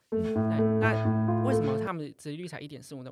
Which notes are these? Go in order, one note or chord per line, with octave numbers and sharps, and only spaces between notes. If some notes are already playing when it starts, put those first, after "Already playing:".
A3
A2
A3
A2
A2
F4
A3